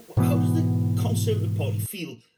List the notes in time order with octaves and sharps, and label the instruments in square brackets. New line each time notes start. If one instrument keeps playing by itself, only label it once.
[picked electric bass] G#2 B2 E3 B3